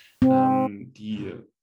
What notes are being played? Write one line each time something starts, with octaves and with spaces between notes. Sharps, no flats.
C4